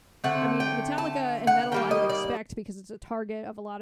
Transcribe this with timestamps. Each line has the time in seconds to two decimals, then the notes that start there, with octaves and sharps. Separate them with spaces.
0.24 D3 A3 C4 F#5
0.60 G5
0.98 A5
1.47 F#5
1.72 D#3 G3 A#3 G5
1.91 D#5
2.09 D5